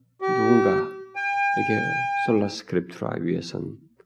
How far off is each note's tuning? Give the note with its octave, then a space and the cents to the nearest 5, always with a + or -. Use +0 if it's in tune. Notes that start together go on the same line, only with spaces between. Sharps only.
G4 -35
G5 +40